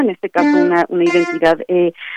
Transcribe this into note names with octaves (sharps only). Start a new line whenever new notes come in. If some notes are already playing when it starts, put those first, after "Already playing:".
D4
F4